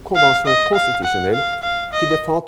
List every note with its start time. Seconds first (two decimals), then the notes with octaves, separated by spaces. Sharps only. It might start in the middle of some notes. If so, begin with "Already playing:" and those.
0.16 F5
0.46 D#5
0.75 F5
1.04 F#5
1.33 F5
1.63 F5
1.93 D#5